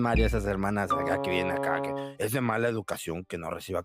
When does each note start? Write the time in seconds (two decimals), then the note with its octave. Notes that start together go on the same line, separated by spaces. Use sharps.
0.14 A#1 D7
0.90 C#3 D6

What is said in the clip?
Mario, esas hermanas acá que vienen acá, que es de mala educación que no reciba